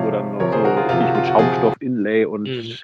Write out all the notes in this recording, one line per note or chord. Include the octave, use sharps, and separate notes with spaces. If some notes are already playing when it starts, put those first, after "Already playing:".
Already playing: C3 F3 C#5 F5
C3 F3 A#4 C#5
G#4 C5
F#4 A#4
F4 G#4
C3 F3 F4
F#4
F4
F#4
C3 F3 F4 G#4